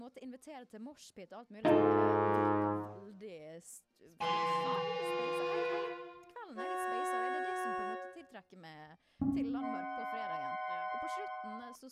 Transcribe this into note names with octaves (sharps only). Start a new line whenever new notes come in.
G#2 D#4 F4 A4
B4 G#5 C6
F4
F#4 C#5
C#4
D#5 F#5 C6